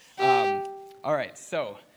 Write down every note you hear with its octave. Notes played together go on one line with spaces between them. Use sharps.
G4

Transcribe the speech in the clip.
Um, all right. So,